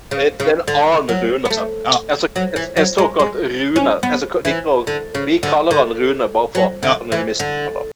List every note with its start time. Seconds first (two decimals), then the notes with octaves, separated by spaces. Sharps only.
0.11 C#3
0.40 C#3
0.68 D3
1.09 F#3
1.45 B3
1.51 A3
2.36 F#3
2.56 E3
2.77 F#3
2.98 G#3
3.20 G#3
3.76 C#4
4.03 B3
4.45 E3
4.87 D3
5.15 C#3
5.43 D3
5.71 D3
6.55 F#3
6.83 D3
7.12 E3
7.40 D3